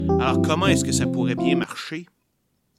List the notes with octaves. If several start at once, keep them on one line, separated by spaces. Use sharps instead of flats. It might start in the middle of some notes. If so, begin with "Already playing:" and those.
Already playing: E2 E3 G3 C#4
G4
G2 F3 C4 E4
F2 C#3 G3 C4 E4
C3 F3 C4
F3 C4 E4 F4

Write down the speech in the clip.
Alors comment est-ce que ça pourrait bien marcher?